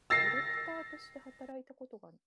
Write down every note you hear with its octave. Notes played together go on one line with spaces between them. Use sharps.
E6 A6 A#6 C7